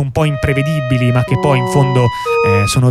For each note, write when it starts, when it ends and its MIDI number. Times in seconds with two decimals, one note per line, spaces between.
0.23 1.27 75
1.29 2.04 54
1.29 2.23 83
2.26 2.57 70
2.26 2.76 87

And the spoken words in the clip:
un po' imprevedibili ma che poi in fondo eh, sono